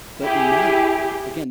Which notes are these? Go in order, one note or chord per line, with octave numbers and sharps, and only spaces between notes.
E4 G4 G#4